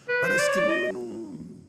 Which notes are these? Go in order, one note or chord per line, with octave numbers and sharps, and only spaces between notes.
B4
C5
D5
C#5
D5
D#5